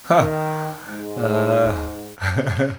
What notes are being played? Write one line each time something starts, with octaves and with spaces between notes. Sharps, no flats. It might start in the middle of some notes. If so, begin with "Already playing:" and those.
D#3
G#2